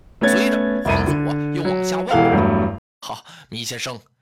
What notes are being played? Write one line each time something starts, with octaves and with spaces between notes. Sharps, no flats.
A3 B3 C#4 G#6 A6
F1 C2 D#7
D3
F#3
E1 E3 G4 A4 F5 F#5
E2 G2 F#3 A3